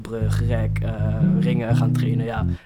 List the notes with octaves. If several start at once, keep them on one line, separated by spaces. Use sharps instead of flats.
G#1
G#1
D#3 F#3
B2 D#3
F1 F2